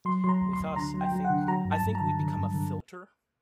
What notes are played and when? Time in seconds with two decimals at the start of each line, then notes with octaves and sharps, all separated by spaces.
0.05 F#3 C6
0.24 F#3 A#5 C6
0.41 D2
0.53 C6
0.59 D2
0.76 D3 A#5
0.94 F#3
1.01 G5
1.12 F#3
1.25 F#5
1.30 D3
1.48 F#3 A#5
1.65 G2
1.72 A5
1.83 G2
1.95 A#5
2.01 D3
2.19 D3
2.36 G2
2.54 D3